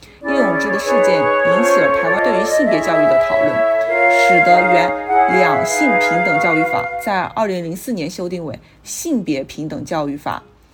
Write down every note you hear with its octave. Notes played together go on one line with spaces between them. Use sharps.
C#4 E4 G#4 D5
D5
D5
C#5
D#4 G#4 B4 C#5
C#4 F4 A4 C5
F4 A4 C#5 D5
D#5
D5
D#5
E4 G#4 C#5 E5
E4 A4 C#5
F4 A#4 C#5 F5
D#4 G#4 C#5
E4 G#4 C#5 F#5
F5
E5
D#4 G#4 B4 F5
F#4 B4